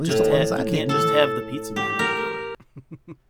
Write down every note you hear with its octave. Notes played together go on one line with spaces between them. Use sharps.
A2
A4
G4
A#4